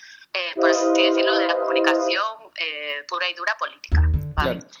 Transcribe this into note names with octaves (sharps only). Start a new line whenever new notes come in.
E4 G4 B4 C5 D#5 F5
D#2
D3
F3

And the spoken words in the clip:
eh, por así decirlo, de la comunicación eh, pura y dura política.